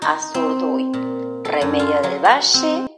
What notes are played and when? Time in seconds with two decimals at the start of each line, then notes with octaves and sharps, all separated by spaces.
0.02 D#4
0.34 C4
0.93 A#2
1.45 A4
1.61 F#2
1.79 F4
2.03 F#3
2.25 F#5
2.54 C4